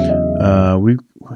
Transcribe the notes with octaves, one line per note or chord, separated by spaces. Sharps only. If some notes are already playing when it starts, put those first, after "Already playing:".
Already playing: E2 C#3 F#3 E5
D#5